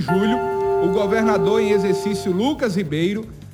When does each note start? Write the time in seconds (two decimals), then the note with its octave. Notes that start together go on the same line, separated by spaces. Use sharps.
0.08 G4 F5 A5 F6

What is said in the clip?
julho, o governador em exercício, Lucas Ribeiro,